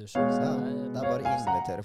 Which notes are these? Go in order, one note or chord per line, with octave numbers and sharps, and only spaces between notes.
B2 G#3 B3 C#5 F5
C#5 F5
F5 G#5
F#5 A#5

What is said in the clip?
dusjen. Så Mm. Ja, det er det er bare å invitere